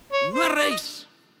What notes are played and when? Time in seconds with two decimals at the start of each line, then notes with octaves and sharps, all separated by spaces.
0.12 C#5
0.34 C5
0.56 D5
0.71 D#5